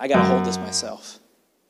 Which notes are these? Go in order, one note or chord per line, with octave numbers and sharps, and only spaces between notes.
F#2